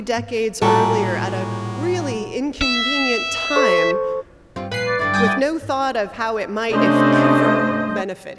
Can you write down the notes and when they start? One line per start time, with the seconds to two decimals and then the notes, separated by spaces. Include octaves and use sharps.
0.62 A#1 A2 G3 F#4 A4 G#5 A#5
2.61 E5
3.56 A4 C5 C#6
4.56 G2 C4 F4
4.71 A#2 F3 B4 C7
4.87 D5
4.99 G2 D3 E4 D5
5.14 G5 G#5 D#6
5.26 E4 F#4
6.70 C3 A3 C#4 D4 C5 D#5